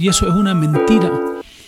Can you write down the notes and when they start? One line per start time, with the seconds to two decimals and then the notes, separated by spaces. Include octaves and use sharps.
0.08 E6
0.73 C#4 D4 F4 A4 B4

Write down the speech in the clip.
Y eso es una mentira.